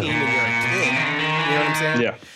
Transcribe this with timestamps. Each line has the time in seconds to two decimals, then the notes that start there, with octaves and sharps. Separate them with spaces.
0.08 A#2
0.27 A#2
0.45 A#2
0.64 B2
0.82 C3
0.96 D#3
1.01 D3
1.19 D#3
1.38 E3
1.56 D#3
1.74 D#3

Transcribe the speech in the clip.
team and you're a kid. You know what I'm saying? Yeah.